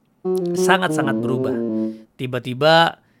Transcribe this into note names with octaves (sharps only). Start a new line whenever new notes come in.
F#3
F3
F#3
D#3
A2
A#2
C3
C3
A#2
A2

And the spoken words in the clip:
Sangat-sangat berubah. Tiba-tiba